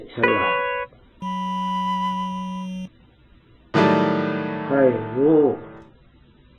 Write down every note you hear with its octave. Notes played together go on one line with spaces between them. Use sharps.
B4 C#5
F#3 B5
A2 D#3 F#3 G3 A3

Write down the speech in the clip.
ฉลาดให้รู้